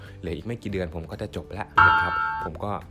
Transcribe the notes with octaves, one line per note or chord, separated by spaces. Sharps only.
A5 C#6 E6 F6 G6